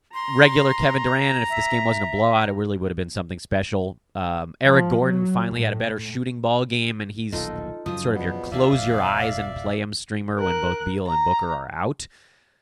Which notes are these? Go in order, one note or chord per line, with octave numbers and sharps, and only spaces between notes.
A#5 C6
E5
F3
F#3
A2
D#1 B1 E2 D#4 F4 A4
F#2 C#3 F3 F#3 D#6
E2 B2 B3
D2 D#3 D5 E5 F5
E1 E2
A#4 F#6
A#5